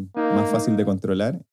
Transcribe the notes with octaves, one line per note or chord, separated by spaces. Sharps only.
A#3 D#4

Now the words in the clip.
más fácil de controlar.